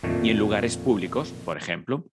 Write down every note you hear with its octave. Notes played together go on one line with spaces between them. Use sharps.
F2 A#2 D#3 A3